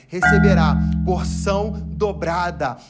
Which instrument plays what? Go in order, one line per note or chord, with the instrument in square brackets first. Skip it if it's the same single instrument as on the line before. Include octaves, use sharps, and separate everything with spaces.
[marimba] D2 E3 G#3